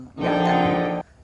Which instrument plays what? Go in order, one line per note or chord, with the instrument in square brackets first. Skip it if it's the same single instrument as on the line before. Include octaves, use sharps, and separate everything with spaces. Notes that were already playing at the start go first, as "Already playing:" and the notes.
[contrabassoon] A#1 [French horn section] D3 [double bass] F3 [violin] D#4 G5